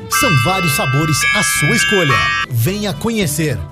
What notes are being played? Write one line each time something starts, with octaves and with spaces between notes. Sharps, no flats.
D6 E6 G6 C7 E7
G#6 C#7 D7 G7
G6 F7 G7
C#6 D6 E6 A#6 D#7